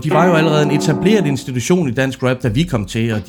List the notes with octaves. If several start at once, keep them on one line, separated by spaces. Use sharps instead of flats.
G2 A#2 F3 F#3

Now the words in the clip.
De var jo allerede en etableret institution i dansk rap, da vi kom til, og